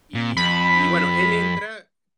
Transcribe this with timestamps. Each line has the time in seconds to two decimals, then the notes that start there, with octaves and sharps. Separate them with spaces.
0.14 A#2
0.37 F2 B5